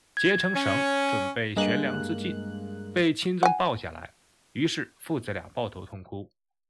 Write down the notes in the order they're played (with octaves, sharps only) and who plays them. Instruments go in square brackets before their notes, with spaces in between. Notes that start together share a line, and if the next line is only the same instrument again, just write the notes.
[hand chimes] G#6
[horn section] C#4
[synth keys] G2 G#3 A#3 F#6
[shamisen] F#5 G#5